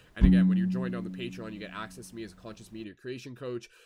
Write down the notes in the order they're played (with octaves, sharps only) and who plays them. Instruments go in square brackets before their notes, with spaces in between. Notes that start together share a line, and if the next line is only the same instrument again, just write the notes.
[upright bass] F#3 C#4